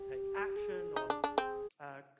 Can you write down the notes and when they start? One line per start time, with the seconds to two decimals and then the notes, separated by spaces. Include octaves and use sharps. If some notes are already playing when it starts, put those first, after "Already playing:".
Already playing: G4
0.56 G#4
0.96 D#4
1.10 D4
1.24 D4
1.38 C4